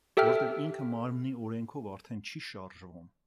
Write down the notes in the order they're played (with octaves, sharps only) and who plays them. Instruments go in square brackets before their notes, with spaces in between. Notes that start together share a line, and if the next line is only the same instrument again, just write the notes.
[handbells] G4 A4 E5 G5 F6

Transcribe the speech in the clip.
որովհետև ինքը մարմնի օրենքով արդեն չի շարժվում։